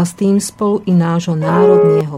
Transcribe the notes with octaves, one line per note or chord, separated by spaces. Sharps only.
C#5
G#3
G#4